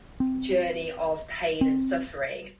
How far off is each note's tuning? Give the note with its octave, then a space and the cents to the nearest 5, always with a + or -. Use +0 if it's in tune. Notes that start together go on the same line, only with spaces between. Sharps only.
C4 -10
C4 +15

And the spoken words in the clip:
journey of pain and suffering.